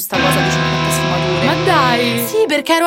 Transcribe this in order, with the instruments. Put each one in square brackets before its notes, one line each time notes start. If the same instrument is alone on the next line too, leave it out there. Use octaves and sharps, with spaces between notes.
[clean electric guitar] D#2 B3 [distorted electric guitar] B2 E3 [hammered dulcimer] C4 C5 [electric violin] E4